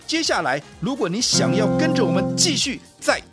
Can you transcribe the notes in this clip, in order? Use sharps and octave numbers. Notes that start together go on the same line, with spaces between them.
C2 F3 C4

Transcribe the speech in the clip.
接下来，如果你想要跟着我们继续在。